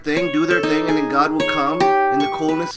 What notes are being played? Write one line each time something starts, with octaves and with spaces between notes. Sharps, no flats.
C#5
A4
D#4
G#4
C#5
G4
C#6
B4